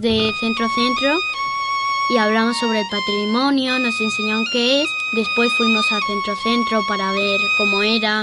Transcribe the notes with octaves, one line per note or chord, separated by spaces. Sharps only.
D#6
C#6
D#6
C#6
A#5
C6
D#6
F6
D#6
D#6
C#6
C#6
D#6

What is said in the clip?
de centro centro y hablamos sobre el patrimonio, nos enseñaron qué es. Después fuimos a centro centro para ver cómo era,